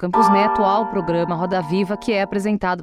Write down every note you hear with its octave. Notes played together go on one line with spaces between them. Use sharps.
G3 A#3 A5 B5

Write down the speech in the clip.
Campos Neto, ao programa Roda Viva, que é apresentado